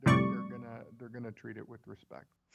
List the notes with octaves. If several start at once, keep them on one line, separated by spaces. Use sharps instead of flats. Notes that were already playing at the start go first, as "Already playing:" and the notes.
F2 A2 C3 G3 D5 C#6